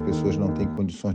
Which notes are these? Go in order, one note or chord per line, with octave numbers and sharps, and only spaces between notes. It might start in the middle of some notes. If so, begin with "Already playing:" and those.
Already playing: D#2 A4
D#3
D#3
D#2